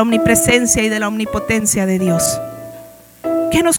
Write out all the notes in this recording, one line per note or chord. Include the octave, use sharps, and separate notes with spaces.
E4 E5
C#5
D5
D5
E5
D5
E4 E5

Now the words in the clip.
omnipresencia y de la omnipotencia de Dios? ¿Qué nos